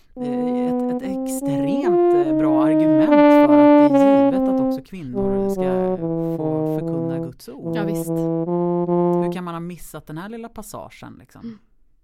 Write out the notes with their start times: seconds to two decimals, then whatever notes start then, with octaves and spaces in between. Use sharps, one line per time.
0.17 B3
1.00 C4
1.41 C#4
1.83 F4
2.25 D#4
3.07 D4
3.48 D4
3.90 C#4
4.32 C4
5.15 G3
5.56 F#3
5.98 E3
6.39 D#3
6.80 E3
7.63 E3
8.05 E3
8.46 F3
8.87 F3